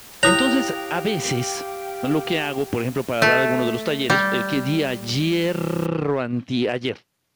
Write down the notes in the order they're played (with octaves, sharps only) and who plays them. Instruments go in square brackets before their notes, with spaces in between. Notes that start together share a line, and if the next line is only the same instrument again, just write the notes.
[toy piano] E4 C#5 [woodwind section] G4 F5 G5 [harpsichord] A#5 [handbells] D#6 F#6
[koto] A3
G3